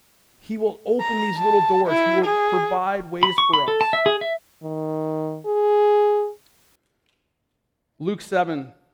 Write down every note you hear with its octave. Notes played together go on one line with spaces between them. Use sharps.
A#5
A5
E4
G#4
B5
C#6
B5
A4
A5
E5
G#4
E5
D#3
G#4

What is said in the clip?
He will open these little doors, He will provide ways for us. Luke 7,